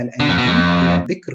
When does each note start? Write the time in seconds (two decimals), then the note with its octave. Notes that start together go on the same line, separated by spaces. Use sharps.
0.20 D3
0.29 F2
0.38 B2
0.47 F2